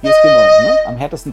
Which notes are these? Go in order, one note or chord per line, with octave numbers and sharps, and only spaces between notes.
D#5